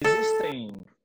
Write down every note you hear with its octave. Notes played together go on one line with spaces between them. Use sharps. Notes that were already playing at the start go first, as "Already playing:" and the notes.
A4